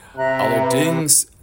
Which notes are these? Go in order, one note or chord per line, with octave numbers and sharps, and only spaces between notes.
C3 E5 A#5 F#6
B4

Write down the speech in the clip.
Allerdings,